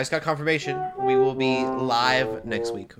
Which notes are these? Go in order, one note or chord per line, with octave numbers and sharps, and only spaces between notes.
F#4
G4
C3
A2
A#2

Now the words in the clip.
just got confirmation. We will be live next week,